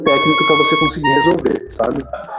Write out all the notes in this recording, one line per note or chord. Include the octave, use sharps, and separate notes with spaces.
C#6
A#5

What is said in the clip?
técnico para você conseguir resolver, sabe?